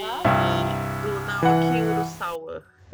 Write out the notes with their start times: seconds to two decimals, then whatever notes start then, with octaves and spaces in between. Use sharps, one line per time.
0.24 C2 G2
1.43 E3 F#5